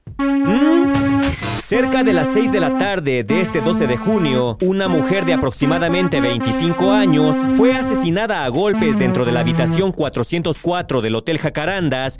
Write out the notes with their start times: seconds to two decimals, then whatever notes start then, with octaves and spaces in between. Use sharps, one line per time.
0.19 C#4
1.74 C4
3.30 A3
4.86 C4
5.63 C4
5.89 C#4
6.15 C#4
6.40 C4
8.73 A3
8.94 G#3
9.00 F#3
9.26 E3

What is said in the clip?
¿Mm? Cerca de las 6 de la tarde de este 12 de junio, una mujer de aproximadamente 25 años fue asesinada a golpes dentro de la habitación 404 del Hotel Jacarandas,